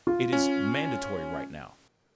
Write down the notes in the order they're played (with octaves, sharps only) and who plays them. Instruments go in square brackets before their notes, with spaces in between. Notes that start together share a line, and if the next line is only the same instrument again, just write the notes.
[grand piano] F4
[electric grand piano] C#4